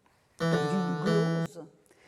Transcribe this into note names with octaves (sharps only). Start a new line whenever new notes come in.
E3
D3
E3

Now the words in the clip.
donc d'une glose,